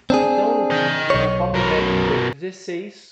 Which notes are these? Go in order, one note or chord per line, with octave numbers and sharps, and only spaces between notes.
C4 D4 G#4
D#5 G5
B1 C#5
B2 A#4